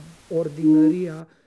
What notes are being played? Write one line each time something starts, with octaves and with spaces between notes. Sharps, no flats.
D#4